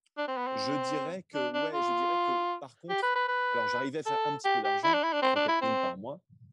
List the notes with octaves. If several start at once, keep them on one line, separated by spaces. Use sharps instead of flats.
D4
C4
B3
C4
D4
D4
F4
G4
B4
B4
B4
A4
G4
G4
E4
D4
E4
D4
C4
D4
E4
C4